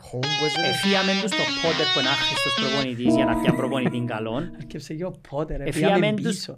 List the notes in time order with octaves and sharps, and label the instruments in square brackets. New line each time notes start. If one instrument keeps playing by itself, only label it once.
[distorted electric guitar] G#4
G5
G3
G3
D#4
C#4
F2
F#4
D#4
D#4
C#5
A3
[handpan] A#3 D#4 E4